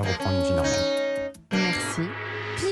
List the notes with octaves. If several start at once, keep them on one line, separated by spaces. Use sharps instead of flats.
F3 G#3 A#3
C#4
C#4 D#4
B2 A#3 D4